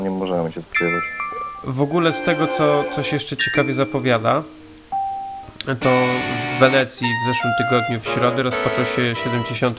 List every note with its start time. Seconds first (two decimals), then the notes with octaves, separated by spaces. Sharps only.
0.75 E6 A6 C7 D7
1.20 D6
1.94 D4 F4 C5 G5
3.39 G6 A6 A#6 F7
3.55 D#4 D7
4.92 G5
5.83 D4 F#4
7.04 A#5
7.41 F5
8.05 A#2 C#3 G#3
8.51 A3 B3 C#4 A4 A#4 E5
9.14 G2 E4 A#4 E5 B5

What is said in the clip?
nie możemy się spodziewać. W ogóle z tego, co, co się jeszcze ciekawie zapowiada, to w Wenecji w zeszłym tygodniu w środę rozpoczął się 70.